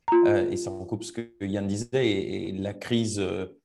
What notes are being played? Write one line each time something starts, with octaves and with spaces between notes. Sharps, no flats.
F4 A#5